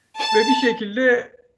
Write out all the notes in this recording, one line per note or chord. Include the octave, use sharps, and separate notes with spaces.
A5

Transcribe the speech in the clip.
ve bir şekilde